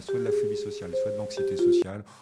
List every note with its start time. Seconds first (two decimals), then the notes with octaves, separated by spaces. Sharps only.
0.09 G4
0.26 G#4
0.93 C5
1.37 G4
1.59 F4